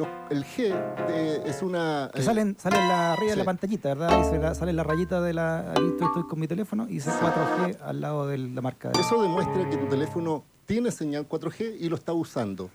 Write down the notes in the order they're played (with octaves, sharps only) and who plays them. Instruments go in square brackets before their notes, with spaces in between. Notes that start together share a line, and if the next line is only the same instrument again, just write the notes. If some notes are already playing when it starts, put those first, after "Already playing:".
[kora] F3 B3 C5
G#2 C3 F3 A3
G#2 B2 F3 G#3
C#3 A4
[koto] F4 C5 [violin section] B5 B6
[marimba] D2 C#4 F5 [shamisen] A3 A4 D#5
[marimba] C6 G6
[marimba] C4 D4 G4 [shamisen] B4
[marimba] A5 C#6 D6
[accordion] F3 A#3 B3 D#4
[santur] A4 D#5 [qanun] D6
[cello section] G#2 C#3 [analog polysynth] G#4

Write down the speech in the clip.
el G es una... Que salen, sale la arriba de la pantallita, ¿verdad? Y sale la rayita de la... Aquí estoy, con mi teléfono y dice 4G al lado de la marca. Eso demuestra que tu teléfono tiene señal 4G y lo está usando.